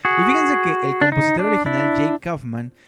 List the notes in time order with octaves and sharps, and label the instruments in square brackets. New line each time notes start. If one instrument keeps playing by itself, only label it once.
[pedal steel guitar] F#4 G#4
D4
D#4
D4
D4 E4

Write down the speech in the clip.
Y fíjense que el compositor original, Jake Kaufman,